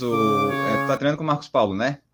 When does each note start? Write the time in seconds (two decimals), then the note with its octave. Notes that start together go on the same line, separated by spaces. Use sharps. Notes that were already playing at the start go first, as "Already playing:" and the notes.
0.13 C#3 D6
0.50 C#5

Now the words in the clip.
Ou, é, tá treinando com o Marcos Paulo, né?